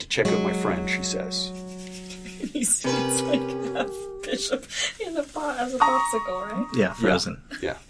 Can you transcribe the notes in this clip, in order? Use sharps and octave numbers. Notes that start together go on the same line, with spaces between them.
F#3 G#3
C3 C#4 G4 A#4 B4 G#5
A#5 C#6 D#6